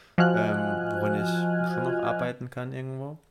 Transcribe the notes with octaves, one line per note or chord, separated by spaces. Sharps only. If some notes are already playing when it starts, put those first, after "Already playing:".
F3 F#4 D#5 G#5 F6 F#6